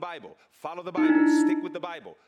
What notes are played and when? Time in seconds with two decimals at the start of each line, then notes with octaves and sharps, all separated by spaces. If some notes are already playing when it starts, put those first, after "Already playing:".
0.97 D#4
1.03 E4
1.09 D4
1.15 D#4